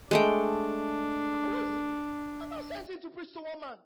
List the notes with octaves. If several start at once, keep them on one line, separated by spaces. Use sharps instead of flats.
G#3 A3 D4 G5